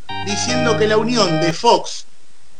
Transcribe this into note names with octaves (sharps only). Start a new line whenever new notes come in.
G2 G5 A#5
F5 G#5
D#3 D#5 G5
D#3
D#3 D#5 G5